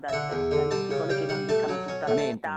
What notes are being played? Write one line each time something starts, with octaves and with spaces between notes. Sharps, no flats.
E5
D3 F#5
E2
D3
G3 A5
C#3
G3 G5
G3 F#5
A3 A5
F#3
C#4
A3
A5